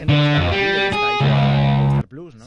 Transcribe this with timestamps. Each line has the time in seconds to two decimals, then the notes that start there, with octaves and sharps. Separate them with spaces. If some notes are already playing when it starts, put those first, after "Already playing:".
0.09 D3
0.38 F2
0.52 G3
0.93 G#4
1.20 C#2